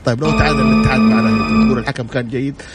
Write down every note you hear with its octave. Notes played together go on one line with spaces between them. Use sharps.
G#1 A3 D6 D#6 D#7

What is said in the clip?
طيب لو تعادل الاتحاد مع الأهلي تبي تقول الحكم كان جيد؟